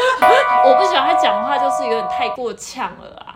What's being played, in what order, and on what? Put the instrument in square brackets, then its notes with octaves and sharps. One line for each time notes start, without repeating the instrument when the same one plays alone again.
[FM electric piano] D#5 F5 F#5 B5 C#6 D6